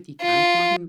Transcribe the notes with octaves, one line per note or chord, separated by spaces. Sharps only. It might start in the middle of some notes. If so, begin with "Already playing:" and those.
F4